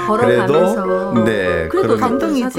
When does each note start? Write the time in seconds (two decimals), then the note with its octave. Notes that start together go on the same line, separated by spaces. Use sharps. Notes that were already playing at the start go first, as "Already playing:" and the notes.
Already playing: D#6
0.23 F#4 A#4 C#5
0.53 F#4 A#4 C#5 E6
0.84 F#4 A#4 C#5
1.15 F#4 A4 C#5 D#6
1.46 F#4 A4 C#5
1.76 F#4 A4 C#5 D#6
2.08 F#4 A4 C#5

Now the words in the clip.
아, 그래도, 네. 그래도 감동이지.